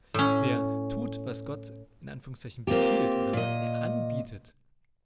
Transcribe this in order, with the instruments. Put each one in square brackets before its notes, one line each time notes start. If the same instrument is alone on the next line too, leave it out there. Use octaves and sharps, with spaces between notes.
[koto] A2 C#4
[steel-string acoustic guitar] A#3 C4 F4 G4
A#2 D#5